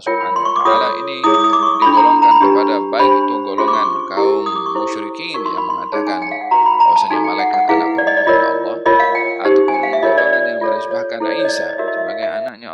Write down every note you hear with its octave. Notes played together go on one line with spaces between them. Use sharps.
F4 A#4 C#5 G5
B5
C6
C#6
D6
F4 A4 C#5 D#6
E4 G#4 C#5 D#6
D#6
D#6
D6
C#6
D4 F4 A4 B5
A#5
A#5
B5
D4 G4 B4
D4 G4 C5 B5
C#4 F4 G#4 C5 C6
D6
C#6
E4 G4 A#4
D#6
D6
C#6
E4 A4 C5
D#4 F#4 A#4 C#6
C6
B5
C6
D#4 G#4 C#5 A5
G#5
G5
F5
F#5
F#4 B4 A#5
B5
A#5
A5
D#4 F#4 A4 G#5
G5
F#5
F#5
E4 G#4 B4 F5
D5
D#5
D5
F4 A#4 C#5 D#5
F4 A#4 C#5 D#5
F5
G5
D#4 G4 C5
G#5
G5
F5
E5
F4 A#4 C#5 D#5
D5
D5
F4 A4 C#5
C#5
E4 A4 C5
D5
C#5
D#5
D5
D#5
F#4 A#4 C#5 E5
D#5
E5
F5
E5